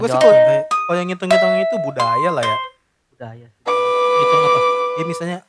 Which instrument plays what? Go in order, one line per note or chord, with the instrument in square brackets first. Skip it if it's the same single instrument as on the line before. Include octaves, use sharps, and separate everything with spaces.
[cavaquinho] D#4
D#6
E5
C6
C5
[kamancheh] B4 D6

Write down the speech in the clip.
gue sih kalau eh, kalau yang ngitung-ngitung itu budaya lah ya. budaya sebenarnya sih Ngitung apa? Ya misalnya